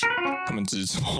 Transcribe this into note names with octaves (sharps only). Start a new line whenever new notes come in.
A#4
B4
F4
C#4
F#4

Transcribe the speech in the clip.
他们知错